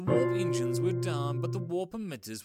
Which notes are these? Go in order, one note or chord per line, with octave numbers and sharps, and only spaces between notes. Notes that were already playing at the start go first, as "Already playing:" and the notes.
B2 F4 C5 D5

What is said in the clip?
warp engines were down, but the warp emitters